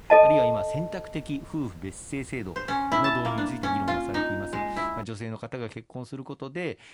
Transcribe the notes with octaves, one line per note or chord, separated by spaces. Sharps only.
A4 D#5 A5
C5
C#4
E4
A5
A#3
D4
C#4
F4
D#4
G#3
E4